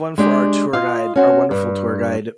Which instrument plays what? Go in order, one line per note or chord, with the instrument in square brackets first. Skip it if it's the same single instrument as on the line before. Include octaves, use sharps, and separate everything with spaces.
[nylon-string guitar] G#3 D4 G4
F4 D#5 F5
C#4 F#4 C5
G2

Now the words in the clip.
one for our tour guide, our wonderful tour guide